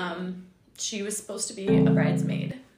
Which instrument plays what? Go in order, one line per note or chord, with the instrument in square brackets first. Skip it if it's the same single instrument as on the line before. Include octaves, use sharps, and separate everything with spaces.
[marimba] C#3 E3 G3 C4 A4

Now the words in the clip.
um she was supposed to be a bridesmaid.